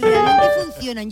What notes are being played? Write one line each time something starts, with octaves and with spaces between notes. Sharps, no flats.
A4
G#4
G5
D5